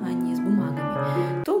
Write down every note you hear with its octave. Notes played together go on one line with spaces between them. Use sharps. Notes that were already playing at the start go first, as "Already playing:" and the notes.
B2
E4
E4
C#3
D4
C#3
F3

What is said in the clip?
а не с бумагами, то